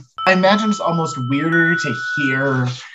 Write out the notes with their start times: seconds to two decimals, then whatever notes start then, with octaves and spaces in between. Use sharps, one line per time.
0.18 E6
1.52 F#6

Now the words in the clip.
i imagine it's almost weirder to hear